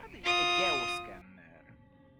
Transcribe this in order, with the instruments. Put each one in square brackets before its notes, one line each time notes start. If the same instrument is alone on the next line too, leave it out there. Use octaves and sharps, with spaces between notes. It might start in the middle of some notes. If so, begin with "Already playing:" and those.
[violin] F4 D#6